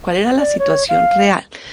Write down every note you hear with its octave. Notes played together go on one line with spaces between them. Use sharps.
D5
C#5
F5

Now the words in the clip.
¿cuál era la situación real?